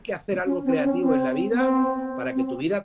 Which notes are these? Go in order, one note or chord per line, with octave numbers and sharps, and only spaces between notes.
C#4
C4
C#4
C4
B3
C4
C4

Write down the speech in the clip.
que hacer algo creativo en la vida para que tu vida